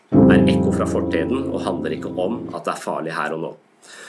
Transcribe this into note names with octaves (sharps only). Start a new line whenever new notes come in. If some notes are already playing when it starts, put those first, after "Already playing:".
F2 A2 C#3 G3 C4 D#4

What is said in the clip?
er ekko fra fortiden og handler ikke om at det er farlig her og nå.